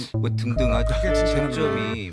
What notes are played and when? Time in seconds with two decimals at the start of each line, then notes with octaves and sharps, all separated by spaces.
0.14 A2
0.56 G#1 D#5
1.05 D4 A4
1.54 G3 A3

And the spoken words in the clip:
뭐 등등 아, 아주 쟁점이.